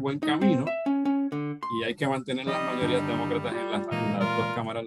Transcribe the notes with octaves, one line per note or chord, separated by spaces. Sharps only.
D#4
C4
E5
C#4
C#4
D3
C6
F3 G3 D#4 D#5
G2 D3 D#3 D4 D#4 A5
G3 F4
A#2 E3 G#3 A#3 D#4
F4 A#4 D5